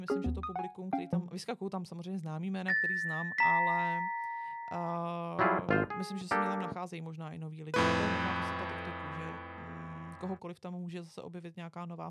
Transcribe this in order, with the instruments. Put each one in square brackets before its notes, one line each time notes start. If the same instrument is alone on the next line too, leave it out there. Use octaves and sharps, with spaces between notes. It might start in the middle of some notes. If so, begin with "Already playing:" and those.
[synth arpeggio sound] C#4 G#4 F6
D#2 B3
D#6
F#5 G#5
C#4 F5 G5
F3
[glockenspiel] A6 A#6
A#5 B6
[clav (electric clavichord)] F#3 G3 E4 F4 G#4
G#1 F4 C5
G#4
A#3 D4 G4 A4
[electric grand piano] F2 A2 B4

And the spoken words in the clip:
Myslím, že to publikum, který tam, vyskakují tam samozřejmě známý jména, který znám, ale uh, Uh, myslím, že se mě tam nacházejí možná i noví lidi. A to je možná podstata TikToku, že um, kohokoliv tam může zase objevit nějaká nová